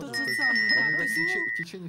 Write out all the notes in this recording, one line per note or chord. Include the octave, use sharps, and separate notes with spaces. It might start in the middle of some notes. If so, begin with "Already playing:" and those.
A#6
B6
A#6
B6
A#6
B6